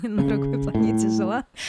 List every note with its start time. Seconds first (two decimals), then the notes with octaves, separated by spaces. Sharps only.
0.18 C#3
0.75 A2